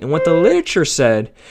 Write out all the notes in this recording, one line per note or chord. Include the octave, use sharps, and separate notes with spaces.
C5